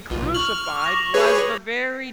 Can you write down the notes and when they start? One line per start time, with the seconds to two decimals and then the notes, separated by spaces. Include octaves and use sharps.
0.10 B1 F4
0.35 C#6 F6 F#7
0.84 D6 A#6 F7
1.14 G#4 B4 C#5 G#6